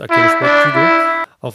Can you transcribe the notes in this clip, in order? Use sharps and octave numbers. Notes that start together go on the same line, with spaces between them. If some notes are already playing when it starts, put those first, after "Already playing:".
E4
D4
E4